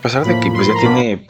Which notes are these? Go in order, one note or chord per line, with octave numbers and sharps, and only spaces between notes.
A2 F3 A#3 B5
C6
A#5
B2 F#3 A#3 D4 B5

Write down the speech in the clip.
pesar de que pues, ya tiene